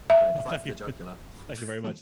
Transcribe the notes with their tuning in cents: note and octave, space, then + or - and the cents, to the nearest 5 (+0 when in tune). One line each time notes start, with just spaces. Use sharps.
E5 +15